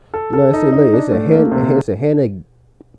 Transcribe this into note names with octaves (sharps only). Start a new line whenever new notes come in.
A4
A4
D#4
D#4
D4
A3
A#3
C3